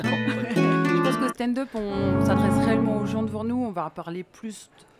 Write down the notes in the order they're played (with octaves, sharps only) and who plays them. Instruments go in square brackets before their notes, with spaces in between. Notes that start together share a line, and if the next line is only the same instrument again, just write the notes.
[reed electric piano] A#2 A3 [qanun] A4 B4 D#5
[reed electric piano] E3 G#3 C#4 [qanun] F#4 G#5
[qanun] F3 D4
A3 A#3
[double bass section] G1 C3 A3 C#4